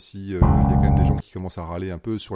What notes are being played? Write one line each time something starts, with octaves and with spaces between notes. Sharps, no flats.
E1 C#2 F#2